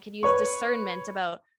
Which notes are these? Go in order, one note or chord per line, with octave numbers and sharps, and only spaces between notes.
B4 C#5 C#6